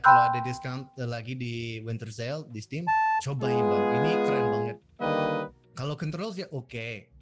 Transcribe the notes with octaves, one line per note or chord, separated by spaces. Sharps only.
G5 B5 C6 E6 F#6 G6
A5
G#3 B3 F4 G#4
D3 D#3 G3 A#3 B4 D#5